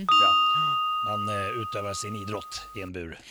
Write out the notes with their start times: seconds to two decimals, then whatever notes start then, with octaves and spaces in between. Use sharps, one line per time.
0.09 D#6 F7